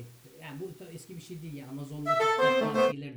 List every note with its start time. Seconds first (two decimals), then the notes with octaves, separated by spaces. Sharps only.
2.07 E5
2.20 A4
2.39 B3 C4 C5
2.61 D#3 A3
2.75 A3 B3 C5